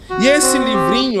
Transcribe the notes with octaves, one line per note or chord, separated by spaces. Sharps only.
F#4
C4
G4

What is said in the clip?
E esse livrinho